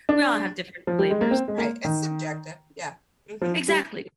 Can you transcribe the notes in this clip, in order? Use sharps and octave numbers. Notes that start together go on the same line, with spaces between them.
D4
F3
G3
G#3
A#3
C4
G#3
A#3
D#3
F3
G3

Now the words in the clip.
We all have different flavors. Right. It's subjective. Yeah. Mm-hmm. Exactly.